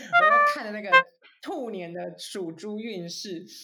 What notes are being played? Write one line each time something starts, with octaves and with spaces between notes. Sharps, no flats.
F5
D#5
D5
C5